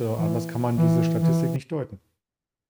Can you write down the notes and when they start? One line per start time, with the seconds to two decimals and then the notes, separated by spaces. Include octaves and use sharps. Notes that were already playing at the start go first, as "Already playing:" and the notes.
0.19 E3
0.78 E3
1.22 E3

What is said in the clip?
Äh, anders kann man diese Statistik nicht deuten.